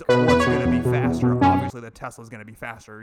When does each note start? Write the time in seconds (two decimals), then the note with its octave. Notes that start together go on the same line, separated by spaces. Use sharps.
0.09 B2 B4
0.28 E2 B4
0.40 C#5
0.47 B2
0.65 E2
0.85 B2
1.03 E2
1.22 B2
1.41 F#2 C#4